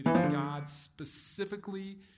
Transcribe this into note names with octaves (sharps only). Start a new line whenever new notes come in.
E3
F3
D3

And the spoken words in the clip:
that God specifically